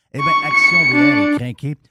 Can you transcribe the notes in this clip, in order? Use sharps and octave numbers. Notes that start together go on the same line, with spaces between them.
C#6
C#7
D4